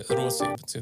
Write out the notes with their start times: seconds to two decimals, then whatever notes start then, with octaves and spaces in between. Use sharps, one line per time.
0.10 A#3 G4
0.40 D4 G4 D5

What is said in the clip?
rocība.